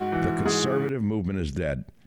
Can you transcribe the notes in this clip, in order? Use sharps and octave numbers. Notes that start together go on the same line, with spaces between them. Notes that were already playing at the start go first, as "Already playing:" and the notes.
Already playing: G#2 F#4
E3
G#2 G#4